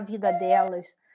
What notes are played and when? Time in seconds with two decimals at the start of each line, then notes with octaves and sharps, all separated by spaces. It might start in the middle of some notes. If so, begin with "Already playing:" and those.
0.25 F5
0.50 F5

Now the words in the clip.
vida delas.